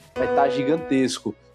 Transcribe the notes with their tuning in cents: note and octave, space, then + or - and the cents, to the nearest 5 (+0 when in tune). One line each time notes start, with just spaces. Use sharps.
B3 +5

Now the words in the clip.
Vai estar tá gigantesco.